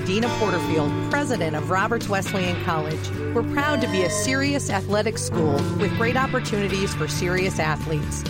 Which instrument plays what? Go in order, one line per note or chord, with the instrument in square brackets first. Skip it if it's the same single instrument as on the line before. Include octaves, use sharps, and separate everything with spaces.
[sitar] A#3 D4
[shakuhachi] D4
[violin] A3 G6
[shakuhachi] D#5 [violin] C6 A#6
[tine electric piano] A2 F3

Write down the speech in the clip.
Deana Porterfield, president of Roberts Wesleyan College. We're proud to be a serious athletic school with great opportunities for serious athletes.